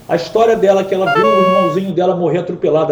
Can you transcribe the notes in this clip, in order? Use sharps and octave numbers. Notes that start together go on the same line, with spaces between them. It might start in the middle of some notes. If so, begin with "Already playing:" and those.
F5
A4
C#5